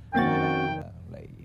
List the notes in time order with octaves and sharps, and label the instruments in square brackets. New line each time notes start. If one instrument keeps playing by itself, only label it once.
[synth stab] F2 A#3 A6 [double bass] D#3 [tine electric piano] C4 C#4 F#4 [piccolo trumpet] G5